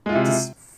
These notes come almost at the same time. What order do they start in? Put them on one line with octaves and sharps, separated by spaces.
G#3 F4 E4 C3